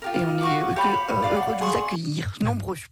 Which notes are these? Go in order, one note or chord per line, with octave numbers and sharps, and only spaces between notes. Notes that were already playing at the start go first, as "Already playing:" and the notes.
F4 G4 A#4
F#4 C#6 D6
G4 C#5 F5 B5
D5 F5 D6
F#5
G#4 C6 C#6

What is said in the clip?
Et on est euh, euh, heureux de vous accueillir, nombreux.